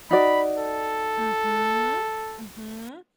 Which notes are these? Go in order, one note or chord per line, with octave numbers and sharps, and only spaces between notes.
D#4 F#4 D5 B5
A4